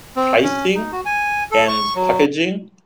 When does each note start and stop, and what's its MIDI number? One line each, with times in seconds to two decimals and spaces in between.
0.16 0.34 60
0.43 0.65 61
0.75 0.91 63
0.92 1.01 66
1.05 1.44 80
1.51 1.64 69
1.68 1.93 85
1.95 2.24 54